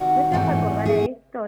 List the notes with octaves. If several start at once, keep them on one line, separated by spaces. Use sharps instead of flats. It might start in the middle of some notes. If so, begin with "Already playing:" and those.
Already playing: C3 D#3 G3 F#4
G#2 E3 A3 C4
G#4